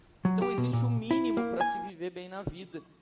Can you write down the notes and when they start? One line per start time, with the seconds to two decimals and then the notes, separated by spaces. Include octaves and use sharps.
0.25 F#3
0.42 G4
0.58 B2
0.73 A#2
1.11 E4
1.37 A#3
1.61 G#5